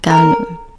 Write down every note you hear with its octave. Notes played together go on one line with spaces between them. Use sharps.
A#4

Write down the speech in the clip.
käyn